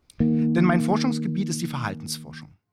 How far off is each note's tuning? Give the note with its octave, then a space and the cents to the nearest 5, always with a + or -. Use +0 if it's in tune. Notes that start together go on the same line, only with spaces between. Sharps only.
D#3 +0 A#3 +0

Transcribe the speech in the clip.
Denn mein Forschungsgebiet ist die Verhaltensforschung.